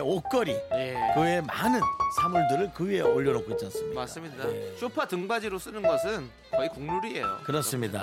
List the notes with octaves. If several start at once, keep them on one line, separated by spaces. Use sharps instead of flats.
G5
C#5
E5
A5
G5
F5
G5
A5
C#6
C#6
D6
F5
A#4
A4
A#4
A4
A#4
E5
E5
A5
E6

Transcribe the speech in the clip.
옷거리, 예. 그 외에 많은 사물들을 그 위에 올려놓고 있지 않습니까? 맞습니다. 예. 쇼파 등받이로 쓰는 것은 거의 국룰이에요. 그렇습니다.